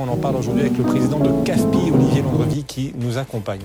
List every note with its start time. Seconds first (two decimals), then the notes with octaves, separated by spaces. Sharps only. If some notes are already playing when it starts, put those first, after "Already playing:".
0.11 D#3 F#3
0.29 C#2
0.47 B2 G3 A#3
0.65 B2
0.84 G3 B3 D#4
1.02 C#2
1.20 C#3 E3 A3 C#4
1.38 A#1
1.56 G#2 E3 A3 C4
1.74 C#2
1.92 C3 D#3 F#3 B3
2.11 G1
2.32 D#3